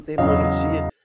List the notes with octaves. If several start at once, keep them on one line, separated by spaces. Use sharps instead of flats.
E2 C#3 F#3 D#5 F5